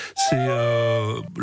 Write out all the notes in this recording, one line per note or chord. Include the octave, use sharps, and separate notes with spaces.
G5
E5
F5
C#5
D5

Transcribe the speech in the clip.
C'est euh,